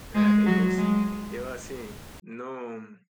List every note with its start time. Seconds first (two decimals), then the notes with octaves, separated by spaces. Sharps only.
0.15 G#3
0.46 F#3
0.77 G#3